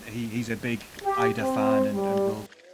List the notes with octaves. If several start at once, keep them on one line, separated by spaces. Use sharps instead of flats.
G4
C4
G3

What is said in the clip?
He, he's a big Eider fan and, and will